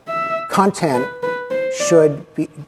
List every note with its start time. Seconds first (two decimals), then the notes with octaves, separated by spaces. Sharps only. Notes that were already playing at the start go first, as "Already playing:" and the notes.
0.08 E5
0.94 B4
1.23 B4
1.51 C5
1.80 D5